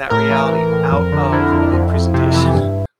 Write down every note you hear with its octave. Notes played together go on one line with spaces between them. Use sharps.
A2 A#4
E3
E3
A2
F2
D3
D3 E4
F2
F2
F2
C3
E3
G2